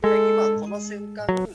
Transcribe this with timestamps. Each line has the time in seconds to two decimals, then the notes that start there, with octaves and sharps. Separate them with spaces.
0.04 G#3 A4
1.29 F#3